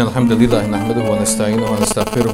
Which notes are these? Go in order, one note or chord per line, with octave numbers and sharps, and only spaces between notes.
A#3
D4
G5
C#5
A3
B4